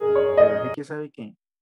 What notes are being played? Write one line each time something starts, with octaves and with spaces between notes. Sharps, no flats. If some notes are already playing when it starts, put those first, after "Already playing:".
Already playing: G#4 A#4
C#5
D#5